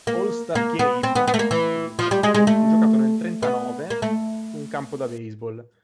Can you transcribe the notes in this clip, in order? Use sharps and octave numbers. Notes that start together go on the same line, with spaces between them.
A#3
A#3
B3
C4
B3
B3
A3
A#3
E3
F3
G3
G#3
G#3
A3
B3
A#3
A3